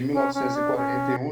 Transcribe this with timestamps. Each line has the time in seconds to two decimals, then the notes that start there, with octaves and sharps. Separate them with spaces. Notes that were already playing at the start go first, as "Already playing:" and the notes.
0.13 C#4
0.34 C#4
0.55 D4
0.77 C#4